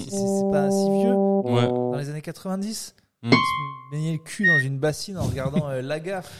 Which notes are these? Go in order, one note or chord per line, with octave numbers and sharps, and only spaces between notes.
G3
B2
C6 C#6
A#6